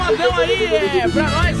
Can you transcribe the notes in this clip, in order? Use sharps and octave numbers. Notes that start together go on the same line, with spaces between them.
A4
B4
B4
A#4
A4
A4
G4
F#4
F4
E4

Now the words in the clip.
modão aí é, pra nós,